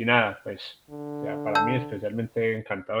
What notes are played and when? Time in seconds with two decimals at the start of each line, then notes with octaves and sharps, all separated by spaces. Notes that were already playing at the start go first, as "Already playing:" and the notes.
0.91 D3
1.55 A5 E6 G6